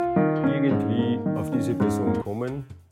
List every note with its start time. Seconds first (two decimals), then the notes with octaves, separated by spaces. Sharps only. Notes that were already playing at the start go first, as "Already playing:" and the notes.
Already playing: F4
0.16 D#3
0.44 C#4
0.71 G#2
0.99 A#3
1.26 D#3
1.52 C#4
1.80 G#2
2.07 A#3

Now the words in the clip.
irgendwie auf diese Person kommen